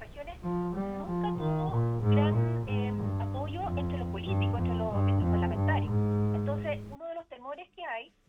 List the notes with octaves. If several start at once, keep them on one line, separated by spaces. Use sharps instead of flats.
F3
G3
F3
D#3
A#2
G#2
A#2
G#2
G2
F2
G2
F2
G2
F2
G2
G#2